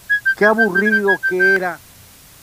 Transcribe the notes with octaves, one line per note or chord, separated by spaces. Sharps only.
G#6
G6
G#6
G6
G6
G#6
G6
G#6
G6
G6